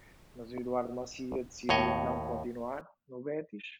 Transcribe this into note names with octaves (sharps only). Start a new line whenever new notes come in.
D#2 A2 C#5 D#5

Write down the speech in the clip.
mas o Eduardo Macia decidiu não continuar no Betis